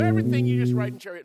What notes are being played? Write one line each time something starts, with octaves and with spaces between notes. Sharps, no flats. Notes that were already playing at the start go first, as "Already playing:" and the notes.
Already playing: A2
B2